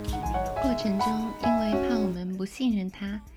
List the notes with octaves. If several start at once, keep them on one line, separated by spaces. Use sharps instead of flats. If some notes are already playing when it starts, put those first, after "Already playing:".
Already playing: G#2 G#3
F#5
G#5
C#5 F#5
E5 G#5
F#5 B5
E5 G#5
C#4 F#4